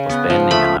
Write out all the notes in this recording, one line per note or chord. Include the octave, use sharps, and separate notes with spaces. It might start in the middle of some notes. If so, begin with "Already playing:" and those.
Already playing: C#3
B3
F3
A3 B5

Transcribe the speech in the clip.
och spänningarna